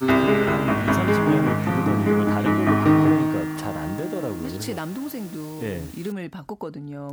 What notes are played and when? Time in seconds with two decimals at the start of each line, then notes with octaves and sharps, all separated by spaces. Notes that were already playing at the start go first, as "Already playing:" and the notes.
Already playing: C3
0.08 C2
0.28 G#3
0.47 C2
0.68 G#1
0.88 G#1
1.08 G#3
1.27 D#3
1.46 G#2
1.67 F3
1.86 G#2
2.06 G#3
2.27 G#2
2.46 G#2
2.67 G#1
2.86 D#3
3.05 D#3